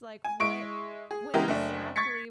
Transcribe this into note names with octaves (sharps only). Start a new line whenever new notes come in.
G#5
G#3 E4 C#6 D7
G#4
C#3 E3 G#3 B3 G4 A#4
F#1 A3 D4
C#6 G#6 A6 B6 C#7